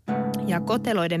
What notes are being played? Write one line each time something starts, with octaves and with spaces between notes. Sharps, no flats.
G#2 C#3 A3 B4 F#5